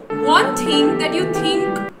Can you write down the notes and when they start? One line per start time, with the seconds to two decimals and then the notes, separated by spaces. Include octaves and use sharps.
0.10 D3 A4
0.26 B3
0.42 F#3
0.57 B3
0.66 A4
0.72 A3 G4
0.88 E3
1.04 A3
1.20 E3
1.35 E3 G4
1.51 E3
1.66 G3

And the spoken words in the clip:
one thing that you think